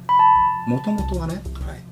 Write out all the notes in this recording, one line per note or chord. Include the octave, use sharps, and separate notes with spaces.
B5
A5